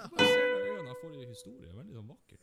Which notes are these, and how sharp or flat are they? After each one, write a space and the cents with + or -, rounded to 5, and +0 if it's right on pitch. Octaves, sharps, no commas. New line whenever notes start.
B4 +15